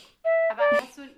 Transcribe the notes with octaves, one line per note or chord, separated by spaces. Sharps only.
E5
D5